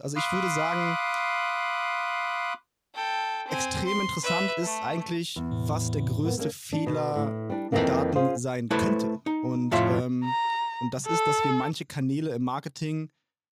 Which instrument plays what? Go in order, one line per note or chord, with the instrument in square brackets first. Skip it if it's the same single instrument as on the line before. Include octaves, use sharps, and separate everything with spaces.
[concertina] F5 B5 C6 D6 D#6 F#6
[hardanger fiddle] A4 G5
C4 G#5
C6
B4 E5
A3
[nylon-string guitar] E2
[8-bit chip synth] A2
[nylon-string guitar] F2 A#3 B3
A3 A#3 C#4
D4
B2
A2
G3 D4
F2 A2 D#3 E3 A#3
C#4 F4 G#4 C5
[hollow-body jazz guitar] A3 E4 A4 B4 C5
D#4
F2 A2 F4 E5 C6
[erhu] A#5
A4